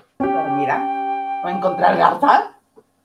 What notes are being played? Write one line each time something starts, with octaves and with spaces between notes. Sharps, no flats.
C#4 G4 G5